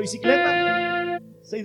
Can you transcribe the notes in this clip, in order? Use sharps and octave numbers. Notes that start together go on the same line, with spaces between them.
F4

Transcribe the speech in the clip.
bicicleta, 6